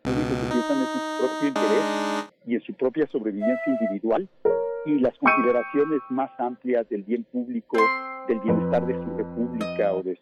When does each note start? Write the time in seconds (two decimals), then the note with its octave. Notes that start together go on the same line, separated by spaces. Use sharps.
0.05 C#2 B2
0.51 D#4
1.56 G#3 D4 D#4
3.39 E5
4.45 A#4 C#5
5.25 G5 C#6 E6 G6 C#7 D#7
7.74 C4 C6
8.48 F2 B4
9.61 D#5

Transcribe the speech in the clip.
lo único que piensan es en su propio interés y en su propia sobrevivencia individual y las consideraciones más amplias del bien público, del bienestar de su república o de